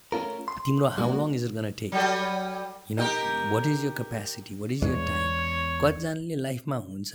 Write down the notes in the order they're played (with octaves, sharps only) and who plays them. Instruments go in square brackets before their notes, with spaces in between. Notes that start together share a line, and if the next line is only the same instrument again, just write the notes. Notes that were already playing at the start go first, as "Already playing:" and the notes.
[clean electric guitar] A3 C#4 F4 A#4
C6
G3 G#3 A#3 D4 F#4
[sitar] F#3 G3 A4
D#4 G4 A#4
[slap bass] E2 G#3 [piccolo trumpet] C#5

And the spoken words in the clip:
तिम्रो how long is it gonna take you know what is your capacity what is your time कतिजनाले लाइफमा हुन्छ.